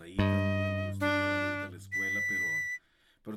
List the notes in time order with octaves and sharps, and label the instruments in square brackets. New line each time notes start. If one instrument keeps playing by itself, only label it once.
[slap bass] G2 [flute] D#5
[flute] D4
B6